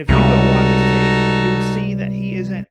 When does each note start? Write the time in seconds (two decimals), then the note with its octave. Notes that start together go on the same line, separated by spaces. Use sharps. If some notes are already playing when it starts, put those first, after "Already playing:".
0.09 C#2 C3 G3 D#4 F#4 A4